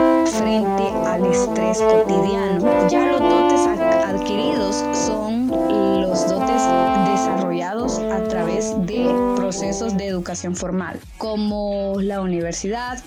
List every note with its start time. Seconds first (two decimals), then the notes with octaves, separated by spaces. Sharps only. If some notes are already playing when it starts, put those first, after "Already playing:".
Already playing: C4 E4
0.32 G2 F3 A3
0.60 G3
0.89 F2 C3 E3 A3
1.18 G3 B3
1.47 A2 E3 A3
1.75 A3
2.04 G2 E3 G3
2.61 G2 F3 B3 D4
2.90 D4 F4
3.19 A2 E3 D4 F4
3.76 A2 F3 C4 E4
4.05 B3 D4
4.34 G2 D3 F3
4.92 E2 C3 F3
5.49 G2 F3 C4 E4
6.06 E2 D3 F3 C4 E4
6.35 A3 C4
6.64 F2 C3 F3
7.21 F2 E3
7.78 G2 D3 F3 A3
8.36 F2 E3
8.93 G2 F3 G3 B3
9.51 F2 E3 G3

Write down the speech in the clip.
frente al estrés cotidiano. Ya los dotes adquiridos son los dotes desarrollados a través de procesos de educación formal, como la universidad,